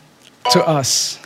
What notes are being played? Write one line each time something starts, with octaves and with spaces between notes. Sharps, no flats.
B4 D#5 F#5 B5